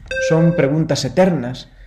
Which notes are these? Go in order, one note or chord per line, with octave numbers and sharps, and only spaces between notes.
C5